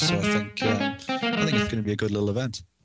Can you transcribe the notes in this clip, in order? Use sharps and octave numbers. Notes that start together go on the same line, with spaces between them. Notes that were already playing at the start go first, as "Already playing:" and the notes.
D#3
F3
G#3
C4
A#3
C#4
C4
A#3
A#3
G#3
G#3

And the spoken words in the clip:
So I think um, I think it's going to be a good little event.